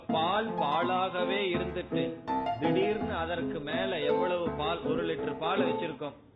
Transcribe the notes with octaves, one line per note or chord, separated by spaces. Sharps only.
A2 F5
G#5
F3 A3
G#5
B5
B2 C6
A3 C4
D2
C3 E3 B3
C2 A5
F5
C3 E3 B3 G#5
F5
E2
C3 G#3
B2 E5
B4
A3 C4 A4
D2 A4
G#4
C3 G#3 B3
G#4
C2 A4
G#4
B2 A3 C4 G#4
A4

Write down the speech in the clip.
பால் பாலாகவே இருந்துட்டு திடீர்னு அதற்கு மேல எவ்வளவு பால் ஒரு லிட்டர் பால் வச்சிருக்கோம்.